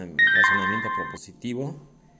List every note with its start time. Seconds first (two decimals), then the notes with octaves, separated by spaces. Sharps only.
0.19 A#6
0.27 G6
0.35 A6
0.44 C6